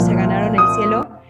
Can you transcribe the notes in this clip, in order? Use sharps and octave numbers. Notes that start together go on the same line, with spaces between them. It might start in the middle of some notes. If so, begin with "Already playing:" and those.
Already playing: C2 A#2 F3
D#6